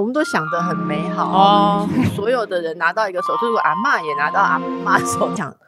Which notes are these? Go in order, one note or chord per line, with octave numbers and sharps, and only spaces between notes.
F6
D#6
F3 G#3 D#4 D6
D6
C6
A#5
C6
F3 C4 F4 A#4 C6
D6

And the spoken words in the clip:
我们都想的很美好哦，所有的人拿到一个手册，如果阿妈也拿到阿妈手，讲